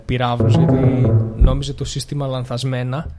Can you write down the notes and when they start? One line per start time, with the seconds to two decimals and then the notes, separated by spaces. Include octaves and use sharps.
0.40 A2
0.54 E3
0.69 C3
0.83 B2
1.05 A2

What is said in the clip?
πυράβλους γιατί νόμιζε το σύστημα λανθασμένα